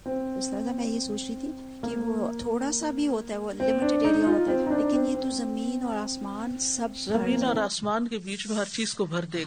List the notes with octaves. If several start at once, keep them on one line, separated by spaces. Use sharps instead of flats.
C4
A#3
C4
D4
D#4
F4
C4
D#4
D4
C4
C4
A#3
C4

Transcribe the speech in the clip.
استاذہ میں یہ سوچ رہی تھی کہ وہ تھوڑا سا بھی ہوتا ہے وہ لمیٹڈ ایریا ہوتا ہے لیکن یہ تو زمین اور آسمان سب زمین اور آسمان کے بیچ میں ہر چیز کو بھر دے